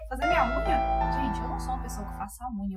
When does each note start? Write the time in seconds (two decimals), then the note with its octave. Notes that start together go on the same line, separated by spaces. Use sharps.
0.22 F5
0.30 A1 E5
0.66 A1 G5
1.01 E2 A5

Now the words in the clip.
Fazer minha unha? Gente, eu não sou uma pessoa que faça a unha.